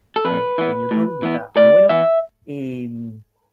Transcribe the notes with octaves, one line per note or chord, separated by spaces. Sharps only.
A4
F2 B4
E3 B3
A2
E3 B3
A2 D5
E3 B3 E5